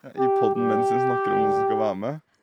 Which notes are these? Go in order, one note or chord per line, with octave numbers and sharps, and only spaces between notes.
G4
G2 G3 G4
D2 D3 G3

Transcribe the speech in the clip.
I poden mens hun snakker om noen som skal være med.